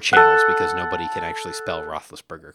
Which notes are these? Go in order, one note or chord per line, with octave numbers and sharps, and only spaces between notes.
A4 F#5